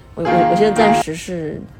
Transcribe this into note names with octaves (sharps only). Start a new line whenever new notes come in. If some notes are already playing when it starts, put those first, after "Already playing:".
D#3 A#3 F4 G#4
D#3 A#3 F4 G#4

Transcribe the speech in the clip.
我我我现在暂时是